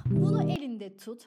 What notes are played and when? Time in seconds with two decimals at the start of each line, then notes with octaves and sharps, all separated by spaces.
0.05 B2
0.11 G3
0.16 D#3